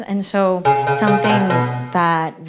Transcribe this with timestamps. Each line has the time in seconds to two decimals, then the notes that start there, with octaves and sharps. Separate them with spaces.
0.65 C#3
0.87 C#3
1.07 C#3
1.24 A#2
1.29 B2
1.50 B2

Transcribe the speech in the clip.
And so something that